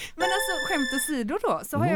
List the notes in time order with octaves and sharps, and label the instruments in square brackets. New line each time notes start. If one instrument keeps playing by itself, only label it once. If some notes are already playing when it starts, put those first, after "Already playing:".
[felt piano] C5 A5 [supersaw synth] A6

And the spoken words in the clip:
Men alltså skämt åsido då, så har mm.